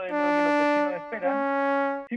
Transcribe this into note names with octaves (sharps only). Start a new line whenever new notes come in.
D4
C#4